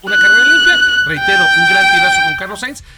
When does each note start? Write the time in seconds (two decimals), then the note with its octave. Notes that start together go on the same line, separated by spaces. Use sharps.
0.11 F#6
1.21 G5